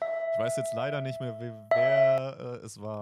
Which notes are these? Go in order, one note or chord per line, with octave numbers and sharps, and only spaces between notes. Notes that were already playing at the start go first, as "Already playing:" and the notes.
E5
E5